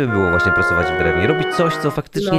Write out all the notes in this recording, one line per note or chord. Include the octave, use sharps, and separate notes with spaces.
A#2 F4 F5
G#3
F#2
C#3 F3
F#2 F#4 F#5
D#3 F#3
F2
D#3 G#3
C3 D#4 D#5
D#3 G#3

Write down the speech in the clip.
by było właśnie pracować w drewnie, robić coś, co faktycznie